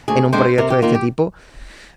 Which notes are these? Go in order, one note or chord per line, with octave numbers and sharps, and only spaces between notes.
D2 G#4
D3 G#3 C4 C5
C3 A#4
G4
D#3 A#3 F4
G4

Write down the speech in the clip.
en un proyecto de este tipo.